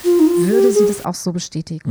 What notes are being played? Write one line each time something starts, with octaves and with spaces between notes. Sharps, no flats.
F4
D#4
F4
G4
G#4